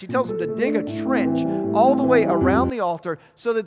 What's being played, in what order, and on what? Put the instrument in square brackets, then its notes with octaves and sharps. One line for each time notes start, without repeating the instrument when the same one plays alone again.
[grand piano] A#2
A4
A3
D4
A2
C4
E3
G3
A2
C4
E3
G3
F2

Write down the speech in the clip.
He tells them to dig a trench all the way around the altar so that